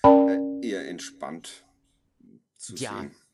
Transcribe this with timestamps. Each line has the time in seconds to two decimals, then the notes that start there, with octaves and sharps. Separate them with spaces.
0.04 C#4 A#4 D5 G5 A5 B5